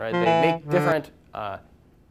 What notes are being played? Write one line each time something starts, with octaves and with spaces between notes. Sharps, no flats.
F3
E3
D3